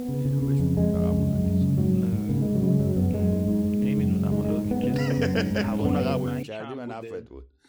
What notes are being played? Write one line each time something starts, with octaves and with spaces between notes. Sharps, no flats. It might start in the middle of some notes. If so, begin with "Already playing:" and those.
Already playing: B3
C#3
C#3
C#3
F2
F2 G#3
F2
C#3
F#2
F#2
C#3
G#2 F#3
G#2
G#2
C#3 A#3
C#3 G#3
F#3
C#3 G#3
F#2 F#3
F#2 B3
F#2 G#3
G#2
G#2
G#2
C#3
F#2
C#3
G#2 G#3
G#2 G#3
G#2
B3
C#3 B3
C#3
B3
F#2
G#2 C#4
G#2
G#2
F#2 B3
C#3